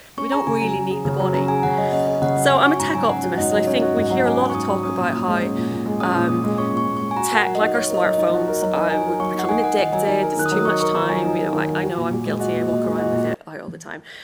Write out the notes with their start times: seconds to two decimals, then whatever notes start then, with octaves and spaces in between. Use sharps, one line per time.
0.17 C#4 C#6
0.32 G#4 A#5
0.47 C#3 G#5
0.61 F#3 A#5
0.76 C#4
0.91 G#4
1.05 C#3
1.20 F#3
1.34 C#4 A#5
1.48 G#4 G#5
1.63 C#3 F#5
1.78 F#3 D#5
1.92 C#4 D#5
2.07 G#4 D#5
2.22 C#3 F#5
2.36 F#3 F#5
2.51 C#4 G#5
2.65 F#4 C#6
2.79 G#2 A#5
2.94 F#3 G#5
3.09 C#4 F#5
3.23 F#4 C#5
3.38 G#2 D#5
3.52 F#3 D#5
3.67 C#4 C#5
3.82 F#4 D#5
3.97 G#2 D#5
4.10 F#3 F#5
4.25 C#4 G#5
4.40 F#4
4.50 C#6
4.55 G#2 D#6
4.69 F#3
4.83 C#4 D#6
4.98 A#2
5.13 A#2 D#6
5.27 G#3
5.42 C#4
5.56 A#2
5.71 A#2
5.86 G#3
6.00 C#4 D#6
6.15 A#2
6.29 A#2 D#6
6.44 G#3
6.58 C#4 C#6
6.73 A#2 C#6
6.88 A#2
6.97 G#3 C#6
7.11 G#5
7.16 F#4 A#5
7.31 A#4 F#5
7.46 F#3
7.55 D#5
7.61 D#4
7.75 F#4 C#5
7.89 A#4 D#5
8.03 F#3
8.14 D#4 D#5
8.33 F#4
8.48 A#4
8.62 F#3
8.77 D#4
8.91 F#4 G#5
9.06 A#4
9.20 F#3 C#6
9.35 D#4 F#5
9.49 D#4 G#5
9.63 A#4 F#5
9.78 D#3 D#5
9.92 F#3 G#5
10.07 D#4 G#5
10.22 A#4
10.37 D#3 F#6
10.46 D#6
10.51 F#3
10.58 D#6
10.65 D#4 C#6
10.80 A#4 C#6
10.94 D#3 A#5
11.09 F#3 G#5
11.24 D#4
11.39 A#4
11.53 D#3
11.68 F#3
11.81 F#4
11.97 A#2
12.11 A#2
12.26 G#3
12.40 F#4 D#5
12.55 A#2
12.69 A#2 D#5
12.84 G#3
12.98 F#4 D#5
13.12 A#2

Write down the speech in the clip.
that we don't really need the body. So I'm a tech optimist, and I think we hear a lot of talk about how um, tech, like our smartphones, uh, we're becoming addicted. It's too much time. You know, I, I know I'm guilty. I walk around with it all the time,